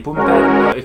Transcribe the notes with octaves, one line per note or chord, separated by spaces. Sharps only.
G#3 C#4 F#4 A#4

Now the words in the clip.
pompelmo e